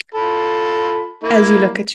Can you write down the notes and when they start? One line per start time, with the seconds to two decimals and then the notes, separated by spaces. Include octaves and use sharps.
0.15 F4 A4 B5
1.23 A#3 E4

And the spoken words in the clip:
as you look at